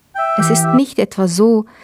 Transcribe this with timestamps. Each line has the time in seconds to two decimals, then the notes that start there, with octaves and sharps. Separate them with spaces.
0.15 E5 G5
0.39 E3 G4
0.63 E5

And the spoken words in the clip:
Es ist nicht etwa so,